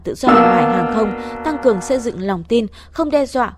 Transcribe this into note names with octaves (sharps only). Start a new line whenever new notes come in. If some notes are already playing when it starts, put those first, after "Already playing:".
B2 A#3 D4 F5 E6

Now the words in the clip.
tự do hàng hải, hàng không, tăng cường xây dựng lòng tin, không đe dọa